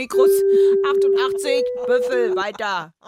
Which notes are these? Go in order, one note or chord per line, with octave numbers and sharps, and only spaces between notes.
G4
B4
F#4